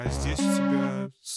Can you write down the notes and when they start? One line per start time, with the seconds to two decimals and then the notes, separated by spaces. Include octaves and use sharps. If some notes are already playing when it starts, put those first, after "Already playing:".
0.06 C#2
0.38 G3 C#4